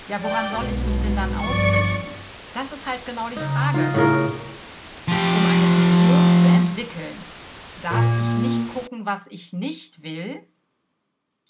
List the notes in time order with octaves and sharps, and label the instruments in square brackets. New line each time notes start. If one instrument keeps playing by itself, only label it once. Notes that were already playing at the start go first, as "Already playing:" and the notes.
[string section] D5 G5
B1 G#2 B2
G1 F3 D5 C#6 C#7
[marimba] C#3 A#5 [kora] D#4
[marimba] D#4 [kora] F4 D#5
[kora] A2 C#3 A#4
[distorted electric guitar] F3 G4
[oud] A#2